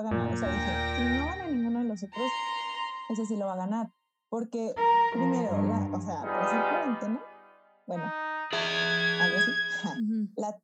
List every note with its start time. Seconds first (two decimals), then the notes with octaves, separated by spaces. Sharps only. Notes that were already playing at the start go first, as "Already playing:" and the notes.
0.11 F#2 A#2 A3
0.46 D#2 D4 G5 A#6
2.15 A#5 C6
4.77 A#4
5.15 F3
5.50 G2
6.24 G3 B3 D#4 F4 G#4 D#5
7.96 D#4
8.53 G#4 E5 G#6